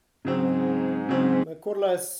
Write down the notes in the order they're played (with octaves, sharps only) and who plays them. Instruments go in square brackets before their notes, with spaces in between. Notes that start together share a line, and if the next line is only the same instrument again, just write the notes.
[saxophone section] G#2 [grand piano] C#3 F#3 C4
[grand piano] C#3 F#3 C4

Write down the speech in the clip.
Men hvordan